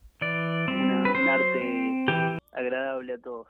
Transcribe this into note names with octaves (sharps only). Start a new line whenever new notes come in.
E3 D5
G3 C4
B4
F#3 C5
C4
E3 G4